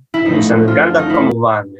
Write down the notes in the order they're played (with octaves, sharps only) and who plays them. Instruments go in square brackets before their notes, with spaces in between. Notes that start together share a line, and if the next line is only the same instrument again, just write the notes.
[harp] E4
[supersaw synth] F#2 D3 F3 A3 [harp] D#4
[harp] F4
D#4
E4